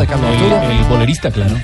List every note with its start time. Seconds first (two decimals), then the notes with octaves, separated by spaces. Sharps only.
0.09 D3
0.22 E4
0.36 D3
0.50 A3 E5
0.65 A3
0.79 D3
0.94 D4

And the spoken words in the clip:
De Carlos el- Arturo. El, bolerista, claro.